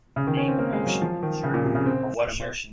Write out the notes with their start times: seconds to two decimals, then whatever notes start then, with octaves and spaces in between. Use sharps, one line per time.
0.16 C#3
0.27 D#3
0.37 C#4
0.48 C4
0.58 A#3
0.73 G#3
0.87 F#3
1.01 F3
1.23 D#3
1.43 C#3
1.54 A#2
1.64 C3
1.75 C#3
1.86 C4